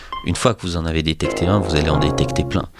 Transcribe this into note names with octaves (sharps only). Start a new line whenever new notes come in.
C6
G#1 E4 F4 C5
C#2 C3 C#4 F4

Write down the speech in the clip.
une fois que vous en avez détecté un, vous allez en détecter plein.